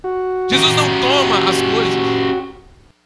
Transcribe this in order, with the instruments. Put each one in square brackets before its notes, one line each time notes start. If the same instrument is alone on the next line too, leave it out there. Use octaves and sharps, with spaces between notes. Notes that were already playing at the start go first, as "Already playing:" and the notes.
[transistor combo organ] F#4
[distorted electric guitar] C#4 G4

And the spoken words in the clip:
Jesus não toma as coisas.